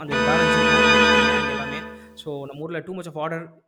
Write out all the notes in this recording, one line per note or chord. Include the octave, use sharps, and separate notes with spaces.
D#2 A3 A4 B4 D#6 G6